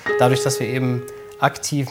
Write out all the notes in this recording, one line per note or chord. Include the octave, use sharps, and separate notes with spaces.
G#4 A#6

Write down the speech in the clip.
Dadurch, dass wir eben aktiv